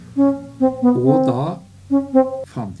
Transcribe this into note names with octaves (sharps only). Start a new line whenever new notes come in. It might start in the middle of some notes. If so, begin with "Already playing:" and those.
C#4
C4
B3
C4
C#4
C4